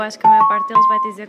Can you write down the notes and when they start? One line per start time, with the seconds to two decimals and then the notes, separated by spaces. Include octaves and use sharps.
0.24 A5
0.40 C#6
0.75 C6